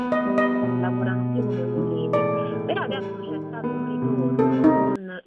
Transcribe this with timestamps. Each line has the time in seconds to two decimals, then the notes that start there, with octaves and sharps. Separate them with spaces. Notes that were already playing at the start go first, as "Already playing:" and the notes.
Already playing: B3
0.12 D#5
0.25 G3
0.38 D#5
0.62 B2
1.00 B2
1.38 G#3
1.76 E3
2.13 A2 D5
2.52 A2
2.88 G3
3.27 D#3
3.64 B3
4.02 C3
4.39 C4 A4
4.64 D#4
4.77 G3